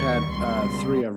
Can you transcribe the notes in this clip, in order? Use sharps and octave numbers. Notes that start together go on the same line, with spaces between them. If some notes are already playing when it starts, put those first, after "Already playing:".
Already playing: D#2 D#3 G3 C#6
C#2 B2 G3 C6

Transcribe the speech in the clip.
had uh, three of